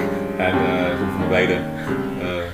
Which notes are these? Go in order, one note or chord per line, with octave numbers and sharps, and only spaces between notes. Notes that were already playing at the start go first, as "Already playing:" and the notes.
Already playing: G2 F3 G#3 C#4 G4
D#2 C#3 G3 C4
D#3 A#3 C#4
C#2 C3 G3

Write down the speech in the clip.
En Robin van der Weijden.